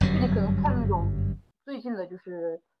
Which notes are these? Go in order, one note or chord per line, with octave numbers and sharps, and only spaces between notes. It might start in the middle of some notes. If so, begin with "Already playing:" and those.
G1 F#2 F#3 G3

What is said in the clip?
就你可能看那种最近的，就是